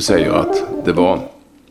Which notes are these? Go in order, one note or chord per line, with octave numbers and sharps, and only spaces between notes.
D4
D#4
F4
G4
D4
C4